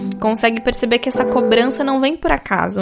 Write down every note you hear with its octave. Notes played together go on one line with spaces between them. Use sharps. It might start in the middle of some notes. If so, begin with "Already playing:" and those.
Already playing: G3 B3 G4
A3 G4 B4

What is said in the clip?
consegue perceber que essa cobrança não vem por acaso.